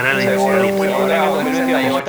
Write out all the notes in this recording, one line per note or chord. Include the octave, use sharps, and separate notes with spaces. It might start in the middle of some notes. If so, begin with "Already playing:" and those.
G3
G3
C4